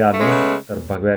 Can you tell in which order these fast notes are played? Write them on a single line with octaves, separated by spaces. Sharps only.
A3 G#3 C#4 B3 C#3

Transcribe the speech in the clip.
आलो तर भगव्या